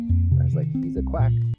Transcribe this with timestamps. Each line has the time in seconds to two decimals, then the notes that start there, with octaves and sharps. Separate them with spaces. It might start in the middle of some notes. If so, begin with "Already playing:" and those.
Already playing: A#3
0.09 F2
0.31 C3
0.53 D#3
0.75 C4
0.97 C2
1.19 A#2